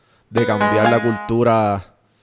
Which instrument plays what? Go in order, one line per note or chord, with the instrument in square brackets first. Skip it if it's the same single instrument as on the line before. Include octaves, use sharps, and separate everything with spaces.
[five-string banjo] B3
[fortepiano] G#3
[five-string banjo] F5 G#5